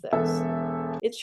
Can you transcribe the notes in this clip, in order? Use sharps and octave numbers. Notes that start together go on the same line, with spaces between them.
E1 B3 A4 E5